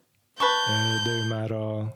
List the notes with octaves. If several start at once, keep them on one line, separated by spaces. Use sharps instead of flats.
B4 A5 C#6 G6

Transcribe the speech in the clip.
de ő már a,